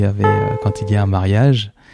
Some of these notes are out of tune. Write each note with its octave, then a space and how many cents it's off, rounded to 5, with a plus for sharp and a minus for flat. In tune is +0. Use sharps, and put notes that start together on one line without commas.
A4 -25 C5 -30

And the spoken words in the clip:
y avait, euh, quand il y a un mariage.